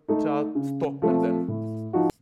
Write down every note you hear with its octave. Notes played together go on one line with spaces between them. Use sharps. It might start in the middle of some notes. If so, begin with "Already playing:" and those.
A3 D#4
C#3
F3 A3 C4
A2
F3 D#4 F#4